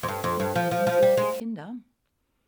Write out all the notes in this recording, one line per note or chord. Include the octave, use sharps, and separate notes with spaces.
F2
G2
F2
G2
F3
F3
F3
G3
G#3